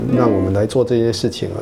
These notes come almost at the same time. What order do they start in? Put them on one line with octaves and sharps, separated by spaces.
B3 C4 E4 G3 D4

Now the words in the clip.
让我们来做这件事情啊。